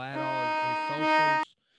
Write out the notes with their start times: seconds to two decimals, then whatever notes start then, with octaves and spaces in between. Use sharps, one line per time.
0.14 D#4
1.00 D#4